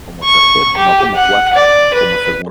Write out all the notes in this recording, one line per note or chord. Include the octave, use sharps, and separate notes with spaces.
C#6
G4
F#5
D5
B4